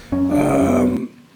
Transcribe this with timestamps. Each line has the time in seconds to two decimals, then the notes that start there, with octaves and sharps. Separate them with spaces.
0.12 F#2 C#4
0.31 D4
0.37 F#1
0.50 C#4
0.62 F#2
0.68 B3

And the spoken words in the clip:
Um,